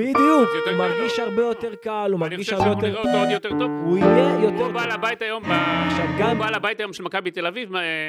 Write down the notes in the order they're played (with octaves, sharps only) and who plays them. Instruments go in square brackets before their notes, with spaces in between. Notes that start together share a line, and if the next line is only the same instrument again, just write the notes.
[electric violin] A#4 [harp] D6 D7
[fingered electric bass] G#2 G3 [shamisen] G#3 G5 A5
[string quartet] E3 D#5 F#5 [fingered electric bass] B3 [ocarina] D5
[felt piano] D3
F3 D4 G4 A4
[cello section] F2 C#3 D4 D#4